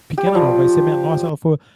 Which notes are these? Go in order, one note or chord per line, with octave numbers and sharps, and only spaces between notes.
G4
G3
F3